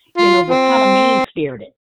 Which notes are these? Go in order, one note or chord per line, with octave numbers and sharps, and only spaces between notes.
F4
C4